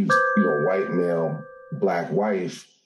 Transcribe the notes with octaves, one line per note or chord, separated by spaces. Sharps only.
B4 C5 D6 G6 G#6